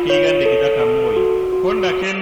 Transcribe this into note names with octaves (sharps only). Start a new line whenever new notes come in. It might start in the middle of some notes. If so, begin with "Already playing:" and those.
Already playing: F4
C#5
A4
A4
F#4
F#4